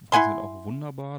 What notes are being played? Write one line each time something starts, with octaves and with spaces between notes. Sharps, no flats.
E4 F#5 G#5 C6